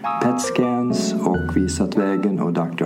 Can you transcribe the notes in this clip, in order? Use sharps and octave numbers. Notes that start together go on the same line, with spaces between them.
F5 G#5 A#5 C#6 D#6 E6
A#4 C5 D6
D6
F#3 G#3 A3 C#4 F#4
E2 D3 F#6
D4 E6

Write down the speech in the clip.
PET-scans och visat vägen och Dr.